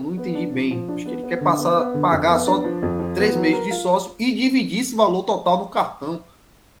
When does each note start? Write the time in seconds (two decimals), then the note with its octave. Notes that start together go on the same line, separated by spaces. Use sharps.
0.17 B3
0.35 D4
0.53 F3
0.71 F3
0.88 D4
1.06 B3
1.24 B3
1.41 D3
1.59 B3
1.76 B3
1.94 D3
2.12 F2
2.30 B3
2.47 D4
2.64 F3
2.83 F2
2.99 F3
3.18 B3
3.35 F#3
3.53 A#4
3.71 F4